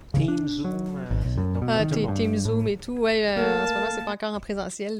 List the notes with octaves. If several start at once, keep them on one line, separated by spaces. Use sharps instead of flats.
C#3
D4
F#3
G#1
B1
F#2
B2
D#3
G2
A2
A3 A#3 A#4 F5 A5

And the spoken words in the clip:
Team, Zoom, euh, c'est donc Ah, comme tout le T- monde. Team Zoom et tout. Ouais, euh, en ce moment, c'est pas encore en présentiel.